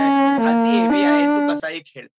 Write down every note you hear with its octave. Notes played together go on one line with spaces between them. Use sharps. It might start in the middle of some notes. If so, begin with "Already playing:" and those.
Already playing: C#4
A#3
D4